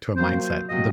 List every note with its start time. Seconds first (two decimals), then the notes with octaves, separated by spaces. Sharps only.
0.17 C3 F#3 A#3 F4 C5
0.69 C3 F#3 A#3 F4 D#5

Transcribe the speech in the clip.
to a mindset. The